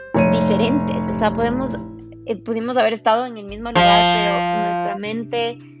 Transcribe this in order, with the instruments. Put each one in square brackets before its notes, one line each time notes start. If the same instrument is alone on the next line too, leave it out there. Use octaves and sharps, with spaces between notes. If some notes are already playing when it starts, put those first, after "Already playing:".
[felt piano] F1 C#5 D#7
[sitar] F3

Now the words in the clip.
diferentes. O sea, podemos, eh, pudimos haber estado en el mismo lugar, pero nuestra mente